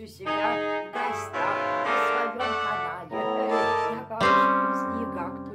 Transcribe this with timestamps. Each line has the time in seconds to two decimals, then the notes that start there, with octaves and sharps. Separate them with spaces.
0.26 D#4 G#4
0.92 G3 A3 E4 G#4
1.33 G#2 B2 C#4 E4 F4
1.84 D3 A3 F4 G#4 A#4 D5
2.40 A3 D5 F#5
3.12 A2 B3 E4 A#5
3.50 E4 A4 A#4 D#5 A5 D6
4.21 G3 C4 C#4